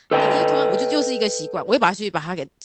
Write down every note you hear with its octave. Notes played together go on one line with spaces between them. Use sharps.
A4 B4 D#5 G5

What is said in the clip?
但你又同样，我就又是一个习惯，我又把它去把它给